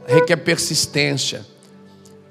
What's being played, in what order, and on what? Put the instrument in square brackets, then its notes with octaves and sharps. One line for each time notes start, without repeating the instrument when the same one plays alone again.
[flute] B4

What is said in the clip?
requer persistência,